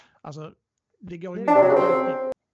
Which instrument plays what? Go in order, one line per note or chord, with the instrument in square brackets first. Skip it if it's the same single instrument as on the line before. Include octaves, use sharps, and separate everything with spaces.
[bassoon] D4
C3
F#3
C#3
C4